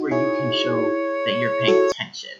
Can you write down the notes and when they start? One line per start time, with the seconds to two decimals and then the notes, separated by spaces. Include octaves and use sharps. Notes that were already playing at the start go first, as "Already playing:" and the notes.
Already playing: D#4 F#4
0.11 E4 G#4 C#5
1.68 F#4 A4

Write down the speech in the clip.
where you can show that you're paying attention